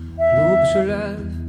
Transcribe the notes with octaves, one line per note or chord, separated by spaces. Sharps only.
E5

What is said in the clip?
l'aube se lève,